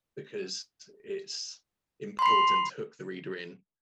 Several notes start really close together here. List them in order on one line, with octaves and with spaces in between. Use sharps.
C6 B5 C7